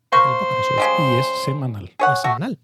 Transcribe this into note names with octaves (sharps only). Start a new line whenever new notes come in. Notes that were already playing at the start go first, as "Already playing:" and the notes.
A#3 C5 C#6
C#3 G3 G#3
G#4 C#5 F#5
A3 F#4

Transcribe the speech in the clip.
hacer el podcast. eso es. Y es semanal. Y es semanal.